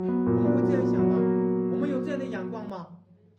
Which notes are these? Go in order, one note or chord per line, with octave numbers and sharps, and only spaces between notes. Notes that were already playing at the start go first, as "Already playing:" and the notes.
Already playing: F#3
B3
A#2
D4
F#3
B3
F#3
A#3